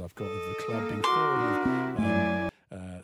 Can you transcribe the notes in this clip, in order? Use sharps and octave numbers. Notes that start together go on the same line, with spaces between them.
A4 D#5
A#3
F#4 A#4 C6 D6
D4 D#4
C3 C4 E4
F#2 A3 E4 D5 G#5